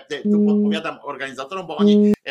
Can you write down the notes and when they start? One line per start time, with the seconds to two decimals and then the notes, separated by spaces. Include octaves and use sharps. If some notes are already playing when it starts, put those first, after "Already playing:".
0.25 G#3
1.80 G#3